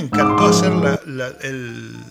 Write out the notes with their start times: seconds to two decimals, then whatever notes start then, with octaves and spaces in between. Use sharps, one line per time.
0.12 G#2 E6
0.21 D6
0.29 C6
0.37 F3 G#3 D6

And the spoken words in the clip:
encantó hacer el,